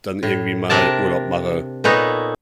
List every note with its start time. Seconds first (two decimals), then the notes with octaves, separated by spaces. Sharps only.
0.23 A2
0.70 C3 D4 A#4 D5 A5
1.84 A#2 B3 D#4 A4 C#5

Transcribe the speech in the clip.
dann irgendwie mal Urlaub mache.